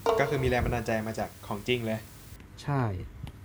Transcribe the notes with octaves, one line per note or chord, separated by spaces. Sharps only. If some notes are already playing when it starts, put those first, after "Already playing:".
A3 A#4